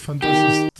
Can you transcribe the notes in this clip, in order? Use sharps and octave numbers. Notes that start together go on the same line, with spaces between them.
D#3 G4